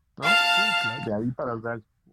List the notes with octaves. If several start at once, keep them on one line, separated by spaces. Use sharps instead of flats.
F5 A5 F6